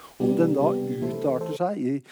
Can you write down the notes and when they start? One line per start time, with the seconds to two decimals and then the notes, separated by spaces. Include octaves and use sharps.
0.20 C3 G3 B3 D4 G4
0.60 C3 G3 B3 D4 G4
1.01 E3 A3 E4 A4 C5
1.41 A4 C5